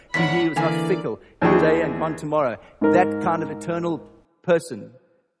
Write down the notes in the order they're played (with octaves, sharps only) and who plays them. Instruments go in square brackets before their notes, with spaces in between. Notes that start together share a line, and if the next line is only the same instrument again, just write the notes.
[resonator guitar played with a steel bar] E2 G#2 D4 [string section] C#5 F#5 B5 [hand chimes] B6
[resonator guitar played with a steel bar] D3 A#3 G#5 [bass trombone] E3 [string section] D5
[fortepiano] D#2 E3 D4 G#4 G5 C#6
G#2 A#4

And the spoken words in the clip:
He who is not fickle. He who is today and gone tomorrow. That kind of eternal person,